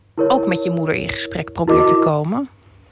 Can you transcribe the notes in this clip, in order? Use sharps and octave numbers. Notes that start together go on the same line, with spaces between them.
E4 A#4 C#5
E4 F#4 A#4 D#5 D6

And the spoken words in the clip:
ook met je moeder in gesprek probeert te komen.